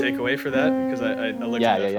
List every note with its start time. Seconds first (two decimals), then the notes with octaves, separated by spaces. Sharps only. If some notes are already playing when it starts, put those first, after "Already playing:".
Already playing: C#4
0.52 C4
1.34 A#3